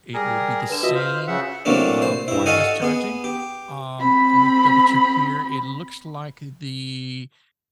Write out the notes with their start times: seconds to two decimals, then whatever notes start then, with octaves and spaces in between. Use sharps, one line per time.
0.14 G3 G#4 A#4
0.70 D3 B4 E7
0.83 F4 F#4 B4 D#5 E5
0.95 C5 F5
1.28 C#3 E5 F#5
1.65 C3 E3 F#3 A3 A#3 D4
2.02 C5
2.28 G2 E4
2.46 F#4 A4 D#5 F5 F#5 G#5
2.82 B3 G#4
3.24 G4
4.00 C4 B5